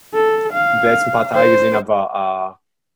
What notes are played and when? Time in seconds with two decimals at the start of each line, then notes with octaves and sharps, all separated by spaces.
0.14 A4
0.52 F5
1.35 C5